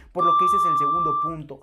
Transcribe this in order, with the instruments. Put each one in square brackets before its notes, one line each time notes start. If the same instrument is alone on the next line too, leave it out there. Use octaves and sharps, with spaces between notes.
[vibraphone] D6